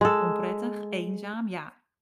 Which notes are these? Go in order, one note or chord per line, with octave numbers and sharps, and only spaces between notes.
G#3 A4